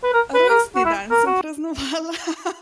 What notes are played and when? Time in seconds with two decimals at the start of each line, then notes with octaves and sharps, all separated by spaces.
0.03 B4
0.13 A#4
0.34 B4
0.49 A#4
0.75 F#4
0.85 E4
1.11 A#4
1.26 F#4